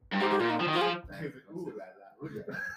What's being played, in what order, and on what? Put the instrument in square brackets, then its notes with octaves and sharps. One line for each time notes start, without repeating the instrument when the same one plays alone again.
[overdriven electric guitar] G2
[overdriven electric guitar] G#2 [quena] G4
[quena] G4
[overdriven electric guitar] A#2 [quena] F4
[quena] D#4
[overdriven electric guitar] F3
D#3
[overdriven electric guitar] F3 [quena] F4
[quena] G#4